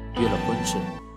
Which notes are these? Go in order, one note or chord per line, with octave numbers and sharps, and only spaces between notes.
G#1 E3 F#3 B3 G5 A5 B5